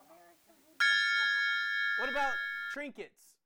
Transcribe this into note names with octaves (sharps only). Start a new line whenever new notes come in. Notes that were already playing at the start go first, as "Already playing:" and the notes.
F6 G#6 A6 C#7